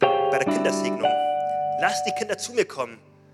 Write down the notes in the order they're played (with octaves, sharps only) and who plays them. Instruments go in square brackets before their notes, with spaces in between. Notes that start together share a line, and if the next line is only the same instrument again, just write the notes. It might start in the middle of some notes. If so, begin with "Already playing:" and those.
[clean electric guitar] G4 G#4 C5 C#5 F5 G5
G3 D4 E4 F#4
D5 F#5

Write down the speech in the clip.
bei der Kindersegnung. Lass die Kinder zu mir kommen,